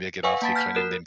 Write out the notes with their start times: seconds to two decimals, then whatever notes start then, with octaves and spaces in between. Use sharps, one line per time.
0.23 B4 D#5 F5 F#5 G#5 C#6
0.42 A#3 F#5 A5 B5 A6 B6
0.56 F6 G6 B6
0.75 F#4 A#4 F#6